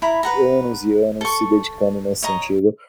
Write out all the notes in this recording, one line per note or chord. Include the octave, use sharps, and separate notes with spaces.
E4 A#5 B5
B4 F#5 A#5
A4 C#6
C#5 D#5 A#5